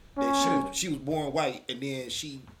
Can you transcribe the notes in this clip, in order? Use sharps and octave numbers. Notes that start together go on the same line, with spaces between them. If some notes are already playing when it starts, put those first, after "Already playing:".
C#4